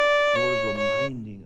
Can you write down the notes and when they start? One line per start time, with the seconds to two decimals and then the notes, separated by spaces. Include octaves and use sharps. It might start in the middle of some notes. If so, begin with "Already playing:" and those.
Already playing: D5
0.35 C#5
0.78 C#5